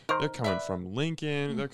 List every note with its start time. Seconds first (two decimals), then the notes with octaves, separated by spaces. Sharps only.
0.09 D#3 A#4 C5
0.44 B4 D5 E5